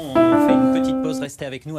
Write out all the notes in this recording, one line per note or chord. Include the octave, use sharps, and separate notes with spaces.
E4
D4
C4